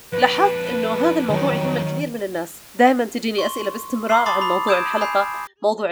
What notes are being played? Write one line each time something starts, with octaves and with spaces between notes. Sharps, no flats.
F2 D4 B4
D#3 F#3
C6 C#6
C6 D6 E6 C7
A5 B5 C6 D6 D#6 A6
B5
D#6 E6 G6 G#6 D7 E7
G#5 B5 G6 C7